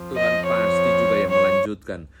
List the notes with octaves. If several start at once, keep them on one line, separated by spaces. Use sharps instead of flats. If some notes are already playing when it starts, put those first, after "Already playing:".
Already playing: F2 F3
D#5
C#5
C#5